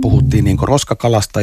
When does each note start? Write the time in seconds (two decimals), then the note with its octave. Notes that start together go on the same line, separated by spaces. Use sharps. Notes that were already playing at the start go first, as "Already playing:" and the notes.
Already playing: C4
0.11 D2 C3